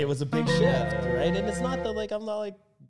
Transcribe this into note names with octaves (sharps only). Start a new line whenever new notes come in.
A#3
D2 F3 B4 A#6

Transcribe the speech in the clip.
it was a big shift, yeah. right? And it's not that like I'm not like